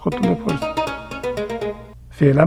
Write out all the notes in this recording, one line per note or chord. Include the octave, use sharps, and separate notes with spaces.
B3
A#3
C#4
D#4
D#4
C#4
C#4
B3
G#3
A#3
G#3